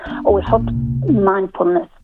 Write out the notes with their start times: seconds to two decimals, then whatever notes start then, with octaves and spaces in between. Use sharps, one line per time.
0.06 B3 D4
0.29 D#2
0.46 F#1 C#2 A#2
0.75 C3
1.08 D2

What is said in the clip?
ويحط mindfulness